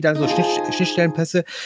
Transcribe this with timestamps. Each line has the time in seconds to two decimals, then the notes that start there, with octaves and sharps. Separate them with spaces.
0.15 D#4
0.22 F3
0.30 G#4